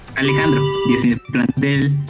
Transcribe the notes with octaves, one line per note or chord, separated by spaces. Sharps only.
G4 B5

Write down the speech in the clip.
Alejandro, 19 plantel